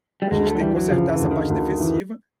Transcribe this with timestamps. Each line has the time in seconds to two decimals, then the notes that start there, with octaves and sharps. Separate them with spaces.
0.22 G3
0.31 D2 G#3
0.46 A3
0.55 F#3
0.60 E3 G3
0.76 F#3
0.90 C#3 F3
1.10 E3
1.20 D2
1.31 D#3
1.50 D2
1.80 E3